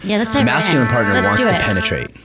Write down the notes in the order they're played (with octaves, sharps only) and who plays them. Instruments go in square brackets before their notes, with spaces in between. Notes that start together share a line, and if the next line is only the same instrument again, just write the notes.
[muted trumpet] A3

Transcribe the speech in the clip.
Yeah, let's the dive right masculine partner Let's wants to penetrate.